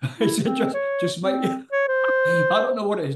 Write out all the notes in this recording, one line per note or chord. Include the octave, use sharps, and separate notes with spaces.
E4
C4
C#5
C4
C#5
C5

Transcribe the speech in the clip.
He said just just make. I don't know what it is.